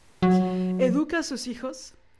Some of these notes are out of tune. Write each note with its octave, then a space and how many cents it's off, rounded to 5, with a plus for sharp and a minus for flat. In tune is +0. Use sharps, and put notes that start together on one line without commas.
F#3 -10